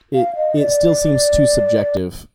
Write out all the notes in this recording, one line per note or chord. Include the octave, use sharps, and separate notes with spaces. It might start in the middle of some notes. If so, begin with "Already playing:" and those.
F5
D#5
D5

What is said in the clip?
it it still seems too subjective